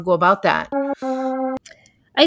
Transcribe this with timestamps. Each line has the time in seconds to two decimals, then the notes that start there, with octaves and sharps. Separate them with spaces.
0.72 C#4
1.02 C4